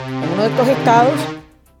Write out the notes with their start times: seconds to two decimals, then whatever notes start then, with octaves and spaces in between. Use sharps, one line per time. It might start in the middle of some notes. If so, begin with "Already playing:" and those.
Already playing: C3
0.22 D3
0.56 D#3
1.20 D#3